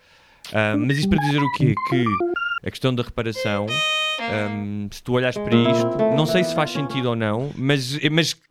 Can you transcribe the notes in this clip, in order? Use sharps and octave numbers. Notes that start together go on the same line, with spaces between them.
D4
A#6
G3
G#5
B5
D3
C6
F4
D6
F4
F6
C5
D#5
A#3
G#3
A#2
E4
C4
A3
A#3
E3
B3
F4
C#4
C#4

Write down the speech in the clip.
Ah, mas isso para dizer o quê? Que a questão da reparação, ahm, se tu olhas para isto, não sei se faz sentido ou não, mas, mas